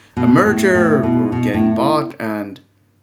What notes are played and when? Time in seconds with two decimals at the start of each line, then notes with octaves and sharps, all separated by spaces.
0.17 B2
0.46 A2
0.74 A2
1.03 B2
1.32 B2
1.54 A2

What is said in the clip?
a merger or getting bought, and